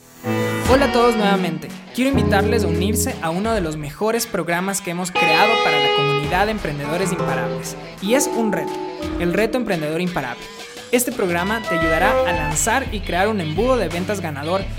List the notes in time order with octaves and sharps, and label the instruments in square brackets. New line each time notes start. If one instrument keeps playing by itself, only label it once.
[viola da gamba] A2 E4 [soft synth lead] B4
[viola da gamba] A#3 F#4 A#4
[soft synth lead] F#3
[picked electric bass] F2 D3 G#3
[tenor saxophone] B3 [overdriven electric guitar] G#4
[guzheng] A3 F#4
E2 G4
[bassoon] C3 [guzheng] C4
[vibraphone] D#4 E4 F#4 G#5 A5
D#4 F4 D5
[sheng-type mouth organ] B5
E5
C4
A5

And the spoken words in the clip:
Hola a todos nuevamente. Quiero invitarles a unirse a uno de los mejores programas que hemos creado para la comunidad de emprendedores imparables. Y es un reto, el reto emprendedor imparable. Este programa te ayudará a lanzar y crear un embudo de ventas ganador